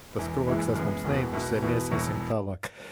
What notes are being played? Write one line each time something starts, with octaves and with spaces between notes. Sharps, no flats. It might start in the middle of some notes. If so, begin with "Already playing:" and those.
E1 E2 E3
F#1 E2 E3 G#3 E4
F#2 C#3 E3 G#3 B3
E1 E2 B2 B3
B1 B2 B3 E4
E2 B2 B3 E4
E1 E2 B2 F#3 E4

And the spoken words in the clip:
tas kroks tas mums neinteresē, mēs iesim tālāk.